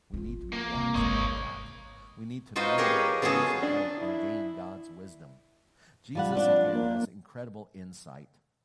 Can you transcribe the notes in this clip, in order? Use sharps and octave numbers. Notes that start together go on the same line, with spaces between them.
E4 F4
A#3
C3
G#1 G#3 C#5 D#5
E2
D#4 F4 F#4 B4 C5
G4 G#4 A#4 B4 C#5 D#5
C#3 B3 F4 F#4 G#4 A4
D4
E4
F3 G3 F#5
F3 D4 D5
A#3